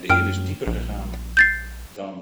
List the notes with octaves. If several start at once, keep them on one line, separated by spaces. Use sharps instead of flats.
F#2 G5 F6 D7
A#1
G6 A6 C7